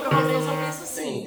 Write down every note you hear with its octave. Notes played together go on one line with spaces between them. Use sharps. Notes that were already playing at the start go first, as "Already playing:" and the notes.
D#3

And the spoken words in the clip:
pelo menos, eu penso assim.